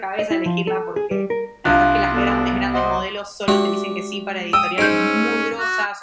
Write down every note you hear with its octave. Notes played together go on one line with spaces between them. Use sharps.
D#5
E4
F3
A4
G#4
G3
A#4
C2 D4 F4 F5 F#6
D2 B3 D4 A4
F#4 C5 D#5
G#3 D4 F#4 G4
G5 D#6 E6
G#2 C#4 C5 G6 D7
F#4